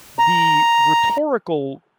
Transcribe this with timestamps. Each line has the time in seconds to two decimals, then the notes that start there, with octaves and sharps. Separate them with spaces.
0.19 A#5